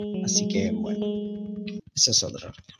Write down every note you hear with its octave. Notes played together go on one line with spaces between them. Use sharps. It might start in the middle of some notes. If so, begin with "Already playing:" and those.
Already playing: G#3
F#3
G#3
A3
G#3
G#3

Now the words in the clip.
Así que bueno, eso es otro